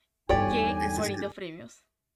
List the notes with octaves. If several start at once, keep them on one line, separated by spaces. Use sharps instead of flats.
E2 G2 D3 D#4 G4 C#5 D5 G#5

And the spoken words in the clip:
Qué Ese es bonitos el- premios.